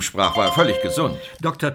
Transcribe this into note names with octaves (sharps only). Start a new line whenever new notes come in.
C6
F5
C6
C5